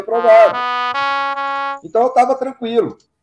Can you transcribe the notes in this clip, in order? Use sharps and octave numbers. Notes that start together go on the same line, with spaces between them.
F3
B3
C#4
C#4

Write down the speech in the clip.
aprovado. Então eu estava tranquilo.